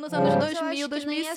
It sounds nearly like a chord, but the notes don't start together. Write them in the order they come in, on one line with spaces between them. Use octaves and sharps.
F3 C#3 G3 G#2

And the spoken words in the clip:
nos anos Mas 2000, eu acho que 2006.